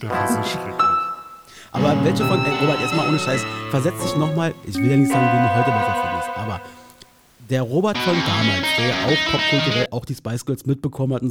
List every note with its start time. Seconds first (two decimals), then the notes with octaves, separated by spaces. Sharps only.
0.10 B2 F3 E4
0.79 E6
1.76 C#2 G2 A#2 D#3 C#4
2.20 C3 E6
2.52 D4 F#5
2.92 F#3 D4 A4 D#5
3.34 A2 B6
3.99 F3 C4 C#5
4.75 C#4 C#7
5.10 B3 C5 F5 C6 B6
7.95 B2
8.13 F2
8.26 E3
8.41 C#4
8.63 D#4
8.78 A#3
8.92 F#2
9.08 D#4
9.26 E4
9.39 D#4
9.58 D#3
9.71 G#3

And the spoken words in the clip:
Der war so schrecklich. Aber welche von, ey Robert, erstmal ohne Scheiß, versetz dich nochmal, ich will ja nicht sagen, wen du heute besser findest, aber der Robert von damals, der ja auch popkulturell auch die Spice Girls mitbekommen hat und